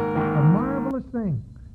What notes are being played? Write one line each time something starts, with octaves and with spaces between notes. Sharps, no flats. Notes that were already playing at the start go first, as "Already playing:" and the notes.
Already playing: G#2 D#3 A#3 A#4
G#2 D#3 A#3